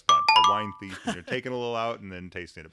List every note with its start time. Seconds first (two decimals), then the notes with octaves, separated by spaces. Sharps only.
0.09 D6
0.29 A5
0.36 B5
0.44 D6